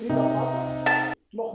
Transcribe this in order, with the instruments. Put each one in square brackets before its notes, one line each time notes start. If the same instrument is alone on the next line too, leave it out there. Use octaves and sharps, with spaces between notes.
[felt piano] C3 [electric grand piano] D#4
[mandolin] A5